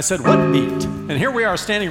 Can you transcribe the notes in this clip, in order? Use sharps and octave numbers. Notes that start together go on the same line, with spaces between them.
D#3 G#3 C#4 F#4 G4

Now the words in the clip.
said, What beat? And here we are standing